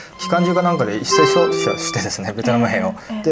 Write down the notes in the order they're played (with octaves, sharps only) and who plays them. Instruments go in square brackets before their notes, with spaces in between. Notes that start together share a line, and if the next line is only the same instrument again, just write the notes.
[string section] F#3 C6
[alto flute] G4 [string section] C6 E6 G6
[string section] E3 D6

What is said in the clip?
機関銃かなんかで一斉衝突してですねベトナム兵を、ええ。